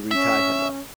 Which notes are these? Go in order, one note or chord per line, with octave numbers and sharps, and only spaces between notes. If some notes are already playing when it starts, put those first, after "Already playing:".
C#4 E5